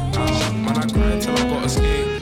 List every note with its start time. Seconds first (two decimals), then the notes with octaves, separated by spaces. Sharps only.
0.14 D#4
0.50 A3
0.95 G#3
1.26 B3
1.74 G#4